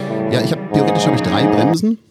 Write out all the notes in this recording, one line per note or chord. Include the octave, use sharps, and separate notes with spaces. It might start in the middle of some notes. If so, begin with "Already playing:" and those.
Already playing: C#3 E3 G3
A2
G#2 C#3 F3 A#3 D#4 G#4
G#2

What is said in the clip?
Ja, ich habe theoretisch habe ich drei Bremsen.